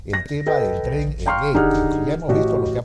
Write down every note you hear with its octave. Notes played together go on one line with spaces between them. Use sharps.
A#6
A4 B4 D#5 G5
F5 G5 A#5 C6 C#6 F6
D3 D#4 G4 G#4 F#5 F6
A1 F#4 G4 D#5